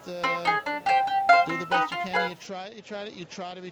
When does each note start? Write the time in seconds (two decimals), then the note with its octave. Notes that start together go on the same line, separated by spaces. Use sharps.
0.24 C4
0.45 D#4 G#4
0.66 D4
0.86 G4 C5 G5
1.07 G4
1.29 C5 F5
1.49 C4
1.71 D#4 G4 B4
1.92 F4
2.13 G#4 B4 F5